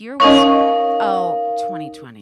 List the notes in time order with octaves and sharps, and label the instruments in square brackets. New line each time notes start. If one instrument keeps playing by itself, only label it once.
[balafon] C#4 C#6 [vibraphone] D#4 A#4 F5 [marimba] C#5 D#5